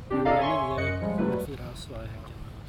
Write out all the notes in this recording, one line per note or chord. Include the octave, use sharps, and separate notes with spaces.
C4 D4 G4
E4 A4 D5 D#5 F5 A#5
C#5 E5 G#5 C6 C#6
F#2 D#5 F#6 C#7
F3 G3 G#3
F#3 G3 A3 E4 B4